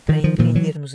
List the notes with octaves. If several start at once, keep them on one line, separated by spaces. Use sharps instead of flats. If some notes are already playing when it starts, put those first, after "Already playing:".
D#3 F3
D#3 F3
A#2 D#3 F3
E3 F#3